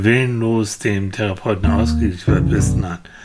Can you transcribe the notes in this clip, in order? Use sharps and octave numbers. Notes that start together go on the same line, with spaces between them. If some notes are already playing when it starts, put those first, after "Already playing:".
D#2 A#3
B1 F2 C#3 E3
A#1 F#2 B2 D3